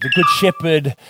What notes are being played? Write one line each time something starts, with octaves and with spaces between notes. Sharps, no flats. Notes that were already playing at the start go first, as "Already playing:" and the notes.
G#6
E7
D6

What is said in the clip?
The good shepherd